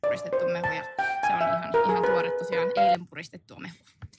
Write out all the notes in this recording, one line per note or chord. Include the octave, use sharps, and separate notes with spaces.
D5
C5
A5
G5
G#5
E5
A#4
G#4
B4
B4
F5